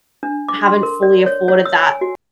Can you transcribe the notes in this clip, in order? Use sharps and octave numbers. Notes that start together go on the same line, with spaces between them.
D4
D6
C6
A#4
D5
C#5
C#5
E6
G#5
F#4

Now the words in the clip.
haven't fully afforded that